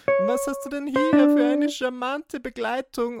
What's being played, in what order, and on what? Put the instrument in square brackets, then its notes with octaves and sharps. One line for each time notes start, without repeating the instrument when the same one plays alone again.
[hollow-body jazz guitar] C#5
C5
D4